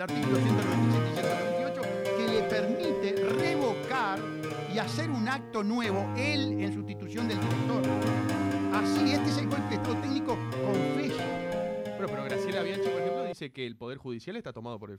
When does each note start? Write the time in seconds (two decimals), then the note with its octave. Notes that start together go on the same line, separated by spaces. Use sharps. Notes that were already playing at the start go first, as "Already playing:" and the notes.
0.09 D3
0.23 C3
0.35 A#2
0.49 G#2
0.62 G#2
0.72 A#2
0.94 D#3
1.16 F3
1.23 D#3
1.30 F3
1.83 G3
2.05 G3
2.28 F3
2.50 G#3
2.83 G3
3.17 G3
3.29 C3
3.39 D3
3.61 D3
3.83 D#3
4.17 D#3
4.43 D#3
4.50 D3
4.84 A#2
5.84 G#2
7.17 G#2
7.32 G#2
7.42 A#2
7.51 C3
7.84 G#2
8.02 A#2
8.07 G#2
8.29 G2
8.51 G2
8.74 G2
8.96 G#2
9.18 A#2
9.51 G#2
9.85 G#2
10.29 A#2
10.52 C3
10.74 D3
11.09 D#3
11.19 F3
11.52 G#3
11.85 G#3
12.08 G#3
12.30 G3
12.52 G3
12.74 G3
12.85 F3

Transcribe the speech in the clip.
artículo 197 y 198 que le permite revocar y hacer un acto nuevo, él en sustitución del director. Así, este es el golpe de Estado técnico confeso. Bueno, pero Graciela Bianchi, por ejemplo, dice que el Poder Judicial está tomado por el